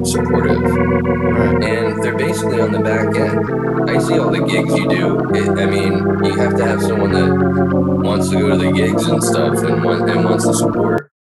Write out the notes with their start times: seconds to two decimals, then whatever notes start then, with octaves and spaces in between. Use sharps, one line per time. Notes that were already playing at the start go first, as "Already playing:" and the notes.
Already playing: E2 B2 F#3 A#3
0.14 A4 B4
0.44 C5
0.55 B4
0.64 A#4 C5
0.74 B4 C#5
1.04 B4 C#5
1.35 A#4 C5
1.62 C5
1.65 G#2 E3 A3 A4 B4
2.55 B4
2.67 A#4
2.79 A4
2.91 G#4 A#4
3.47 C3 E3 A3 G4 A4
3.67 F4
3.77 E4 F#4
4.08 D#4 F4
4.38 C#4 D#4
4.68 C#4 D#4
4.99 D#4 F4
5.20 F#4
5.29 G2 E3 G3 F4 G4
6.09 G#4
6.19 G4 A4
6.59 B4
6.65 G#4 A#4
7.10 F#2 C#3 F#3 F#4 G#4
7.40 F4 G4
7.70 C4 D4
8.00 D#4
8.09 E4
8.16 D#4
8.23 E4
8.31 D#4
8.39 E4
8.46 C#4 D#4
8.59 C#4
8.70 D4
8.82 D#4
8.91 A2 F3 A#3 D4 E4
9.22 F4 G4
9.36 F#4
9.45 G4
9.52 F#4 G#4
9.82 F4 G4
10.13 E4 F#4
10.43 D4 E4
10.73 A2 F3 A#3 D#4 F4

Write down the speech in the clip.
supportive. Right. And they're basically on the back end. I see all the gigs you do. It, i mean you have to have someone that wants to go to the gigs and stuff and want and wants to support